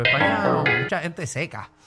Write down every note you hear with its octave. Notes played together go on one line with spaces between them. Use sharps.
B4 C5 D#5 F5
G2 C#4
B1 C3
F4 G#4 B4 F#5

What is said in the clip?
España, mucha gente seca.